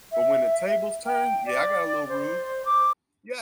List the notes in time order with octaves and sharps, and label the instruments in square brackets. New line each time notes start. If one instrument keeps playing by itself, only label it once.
[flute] E5
G5
D5
C5
D6